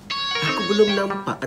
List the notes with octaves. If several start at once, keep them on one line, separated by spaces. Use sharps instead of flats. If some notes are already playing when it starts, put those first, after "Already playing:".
C#5
A#4 F#5
C4 D#4 A4
E5 G5
G3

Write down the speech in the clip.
aku belum nampak